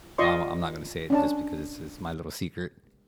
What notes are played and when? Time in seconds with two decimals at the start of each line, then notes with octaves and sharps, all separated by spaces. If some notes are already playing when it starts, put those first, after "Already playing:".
0.18 F4 D5 D#5 C6 C#6
1.10 C#4 D4 A5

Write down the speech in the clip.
well, I'm, I'm not going to say it just because it's, it's my little secret.